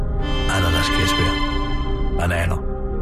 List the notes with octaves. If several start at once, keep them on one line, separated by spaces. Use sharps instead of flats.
D4 C6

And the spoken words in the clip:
ananas kirsebær, bananer,